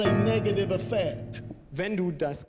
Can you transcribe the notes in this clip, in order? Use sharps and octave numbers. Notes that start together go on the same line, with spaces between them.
G#1 A#2 A3 D5 D#5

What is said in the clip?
a negative effect. Wenn du das